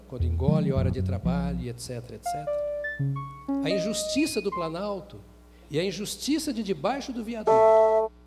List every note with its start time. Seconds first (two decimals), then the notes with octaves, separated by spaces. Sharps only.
0.20 E2
0.48 D3 F3 G#3
0.75 G1 F2 A#2
0.98 F#2
1.23 B1 F3
2.26 F5
2.47 D5
2.84 A6
2.99 C#3
3.16 C#6
3.48 C#4
3.70 D#5
4.17 D#7
4.52 C6
7.47 A3 E5